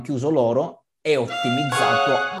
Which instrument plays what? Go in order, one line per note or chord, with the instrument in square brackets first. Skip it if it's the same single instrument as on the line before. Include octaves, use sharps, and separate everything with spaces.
[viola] F5
[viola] G#4 F#5 [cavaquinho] C#5 F5